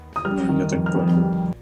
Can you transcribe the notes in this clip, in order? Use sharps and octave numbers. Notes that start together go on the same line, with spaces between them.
D#6
G3 F6
D#3
F2
F6
F2
G3